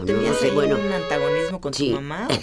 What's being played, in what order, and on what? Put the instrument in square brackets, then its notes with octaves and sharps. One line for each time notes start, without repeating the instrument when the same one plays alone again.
[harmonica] C#5
[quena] A#4
[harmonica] D#4 B4 [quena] G#4
[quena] F#4
[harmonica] C#5
[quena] G#4
[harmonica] D#5
C#5
[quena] B4